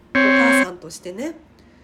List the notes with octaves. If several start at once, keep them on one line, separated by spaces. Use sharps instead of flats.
C4 C#5